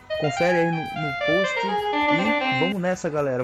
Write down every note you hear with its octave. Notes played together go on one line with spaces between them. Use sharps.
D#5
F5
G5
G#5
G5
F5
D5
C5
A#4
G#4
G#4
D4
D4
C4
D4
C4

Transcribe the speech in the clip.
Confere aí no, no post e vamos nessa, galera.